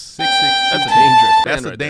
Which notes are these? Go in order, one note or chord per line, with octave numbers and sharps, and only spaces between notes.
G5
A5